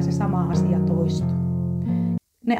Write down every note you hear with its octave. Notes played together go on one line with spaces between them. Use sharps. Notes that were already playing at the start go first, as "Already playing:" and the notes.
Already playing: F2 C#3 F3
F#2 D#3 F#3
F2 C3 F3
G#2 F3 A#3